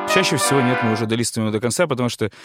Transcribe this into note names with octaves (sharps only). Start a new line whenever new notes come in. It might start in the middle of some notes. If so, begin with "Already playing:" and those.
Already playing: G3 B3 D4 F4
D#5
G3 B3 D4 F4 D5
B4